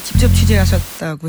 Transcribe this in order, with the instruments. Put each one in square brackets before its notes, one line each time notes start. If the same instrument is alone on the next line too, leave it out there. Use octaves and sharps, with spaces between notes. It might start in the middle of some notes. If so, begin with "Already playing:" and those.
[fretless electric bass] F1